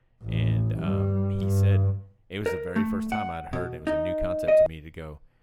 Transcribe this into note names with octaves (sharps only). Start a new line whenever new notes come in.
A1
G2 G3
G2
A#4
A3
F#5
B2
D#4
D#5